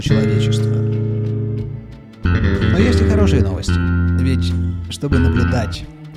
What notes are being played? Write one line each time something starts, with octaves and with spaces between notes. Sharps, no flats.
D3
A2 C#3
F2
A2
E2 G2
F2 A2
E2 G2
F2
E2
F2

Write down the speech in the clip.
человечества. Но есть и хорошие новости, ведь чтобы наблюдать